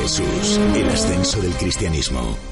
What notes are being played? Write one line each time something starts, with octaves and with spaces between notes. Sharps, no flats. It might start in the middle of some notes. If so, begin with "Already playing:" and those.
Already playing: D#3
F#3
G#3
D#4
C#4
C4
A3
C#4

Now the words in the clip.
Jesús, el ascenso del cristianismo.